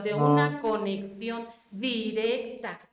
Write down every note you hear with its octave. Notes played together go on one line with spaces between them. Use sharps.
D3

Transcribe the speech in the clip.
de una conexión directa